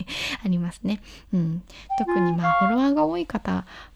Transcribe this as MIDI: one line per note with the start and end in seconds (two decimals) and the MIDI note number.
1.89 2.03 79
2.07 2.29 65
2.07 2.34 80
2.44 2.74 77
2.44 2.66 85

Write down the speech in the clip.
ありますね、うん、特にまあフォロワーが多い方